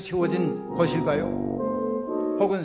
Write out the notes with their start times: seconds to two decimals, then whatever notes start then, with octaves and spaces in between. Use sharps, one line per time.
0.19 F3 G3 C4 G4 G#4 A#4
0.68 G1 D2 B2 B3 C4 A#5
1.08 G1 C2
1.58 A3 B3 A4 C5
2.07 A#3 D#4 F#4 A4 C#5 D#5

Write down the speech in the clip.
세워진 것일까요? 혹은